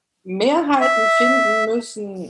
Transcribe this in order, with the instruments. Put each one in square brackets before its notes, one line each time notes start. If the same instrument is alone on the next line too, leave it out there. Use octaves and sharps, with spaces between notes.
[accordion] E5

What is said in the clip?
Mehrheiten finden müssen.